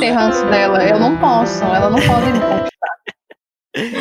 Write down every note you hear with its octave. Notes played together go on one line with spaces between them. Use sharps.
F4
C4
B3
G3
E3
E3
F3
G3
A3
B3
D4
C4
E4